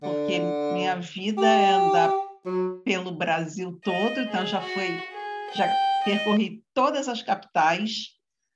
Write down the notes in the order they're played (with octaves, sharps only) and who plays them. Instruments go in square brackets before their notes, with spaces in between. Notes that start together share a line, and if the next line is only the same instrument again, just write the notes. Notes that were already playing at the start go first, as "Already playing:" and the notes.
[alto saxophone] D3
G4
F#3
[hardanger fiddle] D#5
G#4
F#4
G#4
G5
D#5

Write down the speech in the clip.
Porque minha vida é andar pelo Brasil todo, então já foi, já percorri todas as capitais